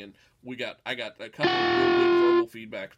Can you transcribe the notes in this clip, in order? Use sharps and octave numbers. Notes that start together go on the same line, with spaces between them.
F4 F#5